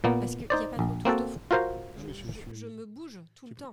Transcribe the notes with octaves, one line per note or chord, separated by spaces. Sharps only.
A#2 A#3 B3
D#4 C5 D5
A#1
A#3 C4 F#4 A4
F4 F#4 A#4 C5 F5